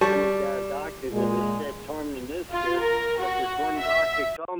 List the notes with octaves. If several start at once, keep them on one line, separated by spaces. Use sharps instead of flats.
G3 A5 C#6
A#2 G#3
F4
A#4
F#4
E5